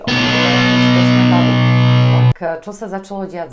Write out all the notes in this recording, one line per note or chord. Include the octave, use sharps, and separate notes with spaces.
B1 B3